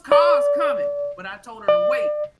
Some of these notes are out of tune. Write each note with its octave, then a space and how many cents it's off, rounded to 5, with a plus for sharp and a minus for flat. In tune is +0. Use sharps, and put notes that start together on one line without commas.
D5 -30
D5 +30